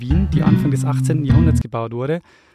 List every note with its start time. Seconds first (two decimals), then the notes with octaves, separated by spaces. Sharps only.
0.10 D2
0.33 D#3 F#3
0.46 B2 F#3 G#3
0.60 C3
1.29 E2 B2 A#3